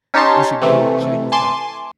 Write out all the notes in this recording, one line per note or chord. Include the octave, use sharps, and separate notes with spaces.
C#4 D#4 G4 C#5 A5 C6
C3 E3 A3
G#5 A5 C6 D6